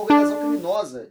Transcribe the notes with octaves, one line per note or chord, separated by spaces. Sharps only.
D4